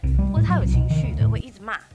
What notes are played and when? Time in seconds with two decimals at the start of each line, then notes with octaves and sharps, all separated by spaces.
0.03 C2
0.19 G3
0.36 A2
0.49 F#3
0.61 C2
0.74 B2
0.90 D#3
1.04 D2
1.21 A2